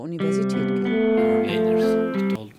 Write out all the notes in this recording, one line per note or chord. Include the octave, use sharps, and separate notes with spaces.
C3 G3
B3
A3 B3
F4
F3 A3
C4
G3